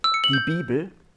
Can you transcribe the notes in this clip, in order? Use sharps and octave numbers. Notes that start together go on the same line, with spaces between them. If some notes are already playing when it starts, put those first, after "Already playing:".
E6
C#7
F#7
G6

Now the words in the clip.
die Bibel